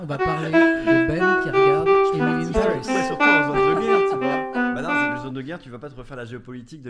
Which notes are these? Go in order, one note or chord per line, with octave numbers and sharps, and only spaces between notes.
F#4
E4
E4
F#4
G4
G4
B3
A3
C4
D4
G4
G4
C4
B3
D4